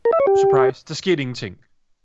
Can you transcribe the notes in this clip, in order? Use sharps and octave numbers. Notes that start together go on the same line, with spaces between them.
A#4
E5
C#5
G4